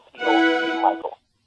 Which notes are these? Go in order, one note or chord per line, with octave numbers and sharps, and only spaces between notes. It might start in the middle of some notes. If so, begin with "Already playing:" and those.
E4 B4 F#5